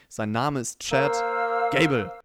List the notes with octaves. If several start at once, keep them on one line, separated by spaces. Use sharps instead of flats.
A#3 C5 F5 E6